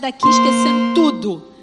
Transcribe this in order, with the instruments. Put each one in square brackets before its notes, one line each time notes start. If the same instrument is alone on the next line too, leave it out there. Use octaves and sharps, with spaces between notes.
[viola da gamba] A#3 C5 [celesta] C6